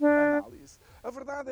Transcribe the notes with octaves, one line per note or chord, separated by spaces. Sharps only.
D4